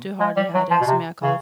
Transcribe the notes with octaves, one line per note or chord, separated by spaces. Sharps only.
G#3
G3
F#3
F3
B2
C3
C#3